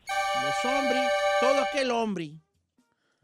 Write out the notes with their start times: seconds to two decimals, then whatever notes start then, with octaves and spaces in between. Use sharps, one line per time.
0.07 D5 G5 C#7